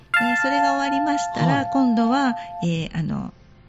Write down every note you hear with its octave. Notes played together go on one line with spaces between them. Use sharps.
F5 A5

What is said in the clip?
い。それが終わりましたら、はい、今度は、えー、あの、